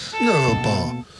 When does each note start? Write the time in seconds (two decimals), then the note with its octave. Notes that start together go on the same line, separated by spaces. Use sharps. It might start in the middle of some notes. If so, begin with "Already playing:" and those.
0.13 A4
0.48 B2 A#3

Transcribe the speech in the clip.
いややっぱ。